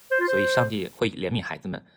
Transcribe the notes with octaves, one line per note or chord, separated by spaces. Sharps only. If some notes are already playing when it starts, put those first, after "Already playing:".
C5
F4
C5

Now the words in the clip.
所以，上帝会怜悯孩子们，